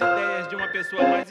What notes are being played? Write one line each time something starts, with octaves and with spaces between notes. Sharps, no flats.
F4 C5 D#6 F6
A6
C4 C#4 F4 G#4 C5